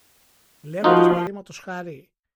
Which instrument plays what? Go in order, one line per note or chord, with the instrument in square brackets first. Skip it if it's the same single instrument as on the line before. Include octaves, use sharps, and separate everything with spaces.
[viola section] F3 [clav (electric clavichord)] D#4 F4 F#4